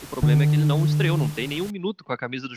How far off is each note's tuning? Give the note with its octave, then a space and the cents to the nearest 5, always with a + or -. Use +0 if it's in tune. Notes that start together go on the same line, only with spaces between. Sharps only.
D3 +30